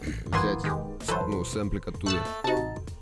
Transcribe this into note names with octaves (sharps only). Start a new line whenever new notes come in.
G#1 E3 A#3 B3 G#5 C6
D#3 G#3 G4
E3 F#3 A4 B4 C5
A3 A5 E6 F#6
C3 D#4 F#4 A5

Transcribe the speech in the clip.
взять ну, сэмплик оттуда?